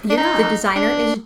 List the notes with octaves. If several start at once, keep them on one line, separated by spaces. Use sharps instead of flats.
D4
D#4
D4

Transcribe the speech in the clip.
Yeah. The designer is